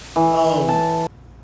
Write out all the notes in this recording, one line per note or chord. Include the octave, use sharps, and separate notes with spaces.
E3
A5